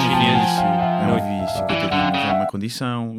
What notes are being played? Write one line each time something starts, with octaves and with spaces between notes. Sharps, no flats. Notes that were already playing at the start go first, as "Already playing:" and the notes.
Already playing: F3 G#5 A#5
G5 A5
F#5 G#5
F5 G5
E5 F#5
D#5 F5
E5
F5
D5 E5
E3 D5 E5
D3 F#5
F5 G5
C#3
E5 F#5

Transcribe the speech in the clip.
chinês. vício. É Não, um é- vício, é coitadinhos. É uma condição.